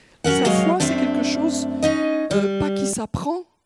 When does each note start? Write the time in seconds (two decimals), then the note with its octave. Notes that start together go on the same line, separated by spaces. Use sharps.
0.24 F#3 C#4 A#4 F#5
0.45 F#3 G#3 A#3 C#5 D#5 F5
0.80 F#2 A3 C4 D4
1.82 C#4 D#4 D#5
2.31 G3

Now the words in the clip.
Sa foi, c'est quelque chose, euh, pas qui s'apprend.